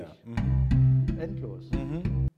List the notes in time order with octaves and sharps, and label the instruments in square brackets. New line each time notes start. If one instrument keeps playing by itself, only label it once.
[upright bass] C2
C3
E4
E4
C2